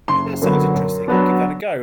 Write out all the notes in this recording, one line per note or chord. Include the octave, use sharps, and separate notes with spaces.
F#1 C6
F#2 D3 F#3 B3
F#2
F#3 B3 D4